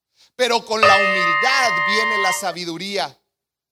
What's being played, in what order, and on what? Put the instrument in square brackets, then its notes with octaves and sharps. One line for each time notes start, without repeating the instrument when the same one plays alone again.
[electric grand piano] D5 D#6 E7 [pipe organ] A#5 C6